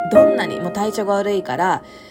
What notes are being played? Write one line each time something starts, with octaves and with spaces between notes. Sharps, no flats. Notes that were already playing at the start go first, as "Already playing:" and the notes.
Already playing: F5
D#5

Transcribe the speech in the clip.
どんなに、もう体調が悪いから、